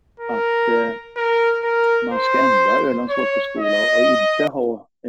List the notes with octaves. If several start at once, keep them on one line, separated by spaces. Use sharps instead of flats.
A#4
A#4
A#4
C5
C#5
D#5